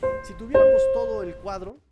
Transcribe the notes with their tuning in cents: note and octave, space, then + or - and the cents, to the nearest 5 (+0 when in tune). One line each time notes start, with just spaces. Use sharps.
C5 +5
C5 +25